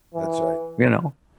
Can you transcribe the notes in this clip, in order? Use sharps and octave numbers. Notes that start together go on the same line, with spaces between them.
E3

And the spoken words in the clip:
That's right. You know,